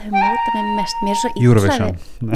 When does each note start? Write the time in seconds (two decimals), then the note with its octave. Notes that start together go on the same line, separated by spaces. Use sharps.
0.13 G5
0.22 A#5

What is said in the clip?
hefur mótað mig mest? Mér er svo illa við